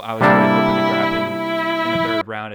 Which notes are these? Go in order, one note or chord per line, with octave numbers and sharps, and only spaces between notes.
C3 G3 A#3 D4 E4 A4
E4